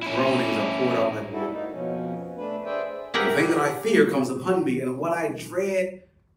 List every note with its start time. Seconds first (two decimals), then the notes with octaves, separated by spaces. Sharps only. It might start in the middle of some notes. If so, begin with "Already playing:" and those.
0.02 C#4 E4
1.31 G3 E4 F#4 A4
1.51 G#2 A#3 D#4
1.72 F2 B2 F3 C#4
2.37 A3 D4 B4
2.65 G#4 C5 D5 E5 G5
3.14 E4 G4 G#4 A#4 F#5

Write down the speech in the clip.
groanings are poured out like water. But the thing that I fear comes upon me, and what I dread